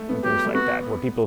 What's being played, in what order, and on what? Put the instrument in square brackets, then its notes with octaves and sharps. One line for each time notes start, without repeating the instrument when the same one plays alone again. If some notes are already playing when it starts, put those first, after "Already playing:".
Already playing: [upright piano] A3
B3
[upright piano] F#3 [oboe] G4
[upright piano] G3
A3
[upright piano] B3 [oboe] F#4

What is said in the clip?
and things like that, where people